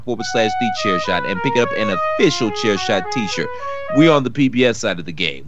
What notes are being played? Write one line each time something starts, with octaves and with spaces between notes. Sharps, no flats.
F#5
D#5
B4
A#4
C#5
D#5
F4
G#4
F#4
G#4
B4
C#5
D#5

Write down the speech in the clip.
forward slash the chair shot and picking up an official chair shot t shirt. We're on the PBS side of the game.